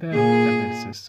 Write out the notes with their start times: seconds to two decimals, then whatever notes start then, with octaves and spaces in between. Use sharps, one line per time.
0.13 A#2 G#4